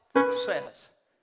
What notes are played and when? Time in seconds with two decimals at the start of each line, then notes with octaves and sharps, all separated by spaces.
0.16 C#4 B4